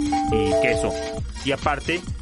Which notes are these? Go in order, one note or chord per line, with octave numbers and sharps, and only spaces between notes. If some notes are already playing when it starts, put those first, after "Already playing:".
Already playing: D4
G5
A4
E5